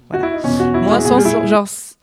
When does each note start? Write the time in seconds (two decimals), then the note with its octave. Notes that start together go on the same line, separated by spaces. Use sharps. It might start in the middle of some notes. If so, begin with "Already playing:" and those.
0.13 F#4
0.23 E4
0.34 D#4
0.44 E2 B2 C#4
0.59 F#4
0.74 E4
0.89 G#4
1.05 A#2 G#4
1.25 E4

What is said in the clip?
Voilà. Le c'est le genre- genre,